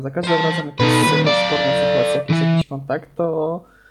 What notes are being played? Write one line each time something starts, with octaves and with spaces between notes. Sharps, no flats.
C5 A5
B2 D#4 A4 B4
A#2 D#3 B4
A4 D5 F5
E3 E4